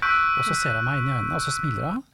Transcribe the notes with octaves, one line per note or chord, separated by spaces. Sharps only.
C#6 E6 F#6 G6 B6 D7